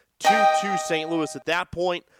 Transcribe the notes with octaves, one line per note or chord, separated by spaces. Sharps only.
D#5 G5 D#6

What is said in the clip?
2 2 St. Louis at that point.